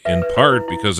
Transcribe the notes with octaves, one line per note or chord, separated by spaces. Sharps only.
B4 E5
B4
B4
E4
E4